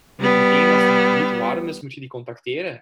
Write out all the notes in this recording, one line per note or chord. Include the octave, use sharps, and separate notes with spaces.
G3 B3